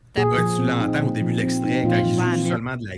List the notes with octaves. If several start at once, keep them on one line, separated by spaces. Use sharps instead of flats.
A#2 G#4
F3
C4
D#4
A#2
F3
C4
D#4
A#2 F4
F3
C4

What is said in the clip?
ouais, tu l'entends au début de l'extrait quand Ben, il je joue seulement de la